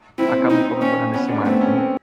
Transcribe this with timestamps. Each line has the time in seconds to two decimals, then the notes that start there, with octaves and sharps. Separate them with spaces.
0.18 C4 E4
0.29 C4
0.40 C#4
0.50 C4 D#4
0.66 C4
0.82 C4 C#4
1.14 B3 C#4
1.30 D4
1.40 B3
1.45 A3 C4
1.61 C#4
1.77 C4